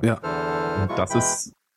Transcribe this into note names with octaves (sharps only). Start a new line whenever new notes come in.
E2 D3 E3 A4 C5 F6
B2 F#3 G#3 E4 F4 C#6
B2 E3 G#3 E4 G5 B5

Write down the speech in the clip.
Ja. Und das ist